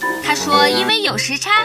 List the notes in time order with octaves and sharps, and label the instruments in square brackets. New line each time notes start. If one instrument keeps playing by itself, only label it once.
[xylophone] B5 A6
[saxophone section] C#3
F#2
[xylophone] B4 F#5 C#7
[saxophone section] B2